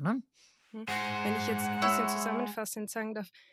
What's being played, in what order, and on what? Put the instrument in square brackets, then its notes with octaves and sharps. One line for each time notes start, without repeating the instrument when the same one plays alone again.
[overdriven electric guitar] G#3 C5 [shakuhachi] F#5
[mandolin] E4 C#5 E6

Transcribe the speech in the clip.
Ne? Hm. Wenn ich jetzt ein bisschen zusammenfassend sagen darf,